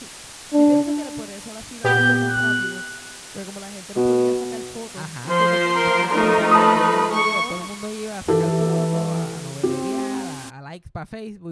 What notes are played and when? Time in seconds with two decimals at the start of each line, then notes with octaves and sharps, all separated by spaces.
0.53 D4
1.84 A#2 B3 G4 G6
2.30 F#6
3.96 B2
5.26 F3 C5 C6
5.76 A#4
6.11 F3 A3 D#4 A#4
6.51 B4 A5 D#6
7.12 C#6
8.28 E3 G4 A4
9.63 C4 G4